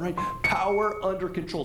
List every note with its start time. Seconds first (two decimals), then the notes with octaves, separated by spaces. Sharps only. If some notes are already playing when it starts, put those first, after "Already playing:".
0.17 C6
0.44 C#7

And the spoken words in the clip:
Right? Power under control.